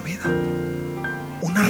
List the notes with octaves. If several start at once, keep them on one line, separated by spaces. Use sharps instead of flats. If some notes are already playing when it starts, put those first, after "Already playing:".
F2 D3 F3 G6
G6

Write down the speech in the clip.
vida. Una